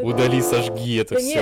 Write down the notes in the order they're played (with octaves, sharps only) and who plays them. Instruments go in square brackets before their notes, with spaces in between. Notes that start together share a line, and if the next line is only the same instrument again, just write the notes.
[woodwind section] F2 [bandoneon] D3 E3 B3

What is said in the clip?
Удали, сожги это Да все.